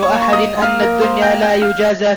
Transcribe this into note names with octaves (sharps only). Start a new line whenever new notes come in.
A#3 C#5 C#6
C#6
D#5 D#6
G#3
A#3 F5 F6
A#4 A#5
C5 C6
G5 G6
G5 G6
F5 F6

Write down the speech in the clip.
أحد أن الدنيا لا يجازى